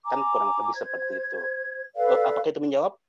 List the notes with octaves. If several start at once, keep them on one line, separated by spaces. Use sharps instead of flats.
G#5 A#5 D6
C5 G#6
A4 B4 D5 F5